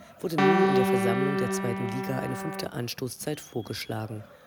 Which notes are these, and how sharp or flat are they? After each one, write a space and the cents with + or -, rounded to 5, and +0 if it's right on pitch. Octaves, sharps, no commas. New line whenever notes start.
G3 -25 F#4 +45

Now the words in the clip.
wurde nun in der Versammlung der zweiten Liga eine fünfte Anstoßzeit vorgeschlagen,